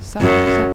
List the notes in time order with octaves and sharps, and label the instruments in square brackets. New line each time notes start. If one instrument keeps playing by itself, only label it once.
[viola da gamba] F#2